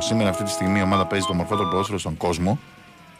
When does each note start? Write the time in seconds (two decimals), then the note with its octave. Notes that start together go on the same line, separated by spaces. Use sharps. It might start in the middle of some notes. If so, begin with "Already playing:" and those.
Already playing: E4 G#4
0.33 G#4
0.92 D6
1.22 C6
1.51 B4 D6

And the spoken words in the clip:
Σήμερα, αυτή τη στιγμή, η ομάδα παίζει το μορφότερο ποδόσφαιρο στον κόσμο.